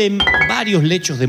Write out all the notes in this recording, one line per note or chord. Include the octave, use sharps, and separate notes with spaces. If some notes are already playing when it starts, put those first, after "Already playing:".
G7
B6
G#6
C#7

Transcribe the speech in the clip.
en varios lechos de